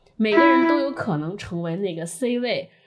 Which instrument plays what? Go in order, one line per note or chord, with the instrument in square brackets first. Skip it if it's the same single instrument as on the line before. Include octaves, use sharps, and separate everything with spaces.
[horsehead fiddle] E4